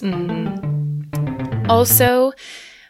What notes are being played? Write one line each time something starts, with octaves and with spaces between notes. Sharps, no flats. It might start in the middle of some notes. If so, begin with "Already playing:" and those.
F3
A3
G3
D3
D3
C3
C3
A2
G2
A2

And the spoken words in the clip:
Mm-hmm. Also,